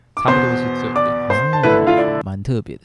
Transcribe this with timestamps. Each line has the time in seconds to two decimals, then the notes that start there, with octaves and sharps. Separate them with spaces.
0.17 D6
0.28 E2 B2 B3 C5 C6
0.96 D5 D6
1.30 C5 C6
1.53 A5
1.63 D3 A3 E4 B4 B5
1.87 F4 F5
1.98 D5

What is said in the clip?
差不多是这样哦，好，蛮特别的。